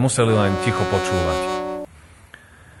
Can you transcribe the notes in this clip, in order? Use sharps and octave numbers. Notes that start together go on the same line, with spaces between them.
F#3 D4
C#4
C#4
D4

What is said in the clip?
museli len ticho počúvať.